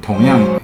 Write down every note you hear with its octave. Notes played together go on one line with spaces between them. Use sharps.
G#2 F#3 C#4 C5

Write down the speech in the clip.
同样